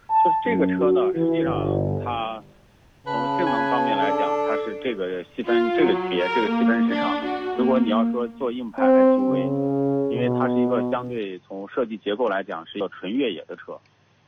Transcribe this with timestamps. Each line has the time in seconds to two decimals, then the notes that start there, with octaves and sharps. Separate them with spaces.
0.10 A5
0.46 F#2
0.80 F#4
1.14 E3
1.45 G1
3.07 C#3 B4 A5
3.46 G#5
4.01 D4 A4
5.46 F4
5.80 F#3
6.18 A#4
6.49 A#3
6.89 D4
7.23 F#4
7.56 A#3
8.79 C4
9.30 C#3
10.13 B2